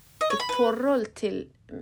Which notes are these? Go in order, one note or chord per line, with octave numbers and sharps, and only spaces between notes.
D#5
C#5
B5
B4